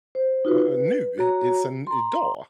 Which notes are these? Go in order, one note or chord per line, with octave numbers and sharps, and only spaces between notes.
C5
D#4 F4 F#4 B4
B4
F#4 C#5 A#5
A#5 C6